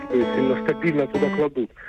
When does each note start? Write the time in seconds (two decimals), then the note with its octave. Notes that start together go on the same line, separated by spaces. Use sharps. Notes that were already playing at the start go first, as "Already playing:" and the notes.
Already playing: C#4 D4
0.10 B3
0.21 A3
0.33 A3
1.14 G3